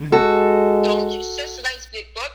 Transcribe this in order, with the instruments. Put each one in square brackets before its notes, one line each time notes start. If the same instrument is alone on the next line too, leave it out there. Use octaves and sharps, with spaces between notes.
[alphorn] G#3 [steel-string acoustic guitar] F#4 A4